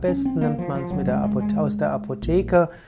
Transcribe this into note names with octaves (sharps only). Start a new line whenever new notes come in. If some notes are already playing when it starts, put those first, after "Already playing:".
Already playing: C#2 C3
C#4
C4
A#3
F3
F3
F#1 F#2 C#3 F#3
G#3
G#3
G#3
A#1
A#2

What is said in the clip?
besten nimmt man es aus der Apotheke.